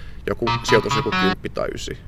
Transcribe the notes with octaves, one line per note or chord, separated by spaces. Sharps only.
A#2
B2
C#3
F#3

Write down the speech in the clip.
Joku, sijoitus joku 10 tai 9.